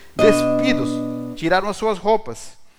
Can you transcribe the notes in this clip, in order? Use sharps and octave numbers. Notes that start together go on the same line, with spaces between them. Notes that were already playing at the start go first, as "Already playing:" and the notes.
B2 D4 D#5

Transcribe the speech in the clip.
despidos, tiraram as suas roupas,